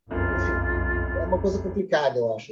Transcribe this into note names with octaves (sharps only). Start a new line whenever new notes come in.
F1 B1 F#2 F4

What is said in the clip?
enfim, é uma coisa complicada, eu acho.